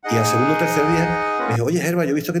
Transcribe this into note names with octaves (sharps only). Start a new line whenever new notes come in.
D#4 G#4 D#5 F#5
A#3 C#4 F4 B4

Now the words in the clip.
Y al segundo o tercer día me dijo, oye, Gerba, yo he visto que a